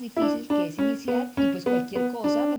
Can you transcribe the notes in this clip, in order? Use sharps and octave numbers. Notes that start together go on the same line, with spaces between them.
E4
D4
D4
C#4
B3
C#4
B3
B3
D4